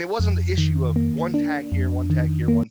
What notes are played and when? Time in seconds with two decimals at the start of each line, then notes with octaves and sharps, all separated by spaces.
0.20 F2
0.58 D#3
0.96 A#3
1.34 D4
1.72 F2
2.10 D#3
2.48 A#3